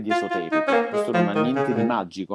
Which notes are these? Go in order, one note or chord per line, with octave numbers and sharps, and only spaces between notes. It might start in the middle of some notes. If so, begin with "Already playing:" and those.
F4
F4
D#4
C#4
A#3
G#3
F3
D#3
C#3
C#3
A#2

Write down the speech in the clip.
di esoterico, questo non ha niente di magico,